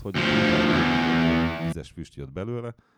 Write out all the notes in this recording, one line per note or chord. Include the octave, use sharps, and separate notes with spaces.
D2 F3
E2